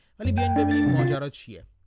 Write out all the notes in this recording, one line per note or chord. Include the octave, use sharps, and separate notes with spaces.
F#2
G5
D4
A6
C3
F4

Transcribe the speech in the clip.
ولی بیاین ببینیم ماجرا چیه.